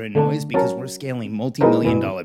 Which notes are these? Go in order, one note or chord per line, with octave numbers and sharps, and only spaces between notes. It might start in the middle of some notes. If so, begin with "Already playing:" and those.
D3 A3 D4
F#3 C#4 A#4 A5
E3 G#3 D#4 F#4 A#4 C5
G2 B2 E3